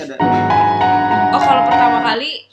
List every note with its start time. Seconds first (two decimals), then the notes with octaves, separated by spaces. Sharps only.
0.20 G#2 F#3 B3 F#5 A#5
0.50 G#5 B5
0.81 F#5 A#5
1.11 F#5 A#5
1.41 F5 G#5
1.71 F#5 A#5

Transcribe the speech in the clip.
ada Hmm. Oh kalau pertama kali